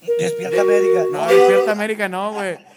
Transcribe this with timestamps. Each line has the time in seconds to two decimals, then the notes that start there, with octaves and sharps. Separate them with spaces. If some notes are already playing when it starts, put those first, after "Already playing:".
0.08 A#4
0.53 F#4
1.29 G4 B4